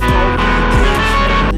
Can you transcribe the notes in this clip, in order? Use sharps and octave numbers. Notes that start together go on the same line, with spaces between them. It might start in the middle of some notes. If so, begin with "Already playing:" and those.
Already playing: E3 B3 F#4
A2 G#3 B3
C#3 G#3 C#4 G#4
A4
C#5
D#3 F#3 A3 C#4 C#5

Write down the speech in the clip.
Frau wie dich finde